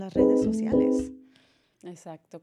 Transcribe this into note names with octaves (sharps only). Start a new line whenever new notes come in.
C4 D#4 G#4 B4
A3
C4 D#4 G#4 B4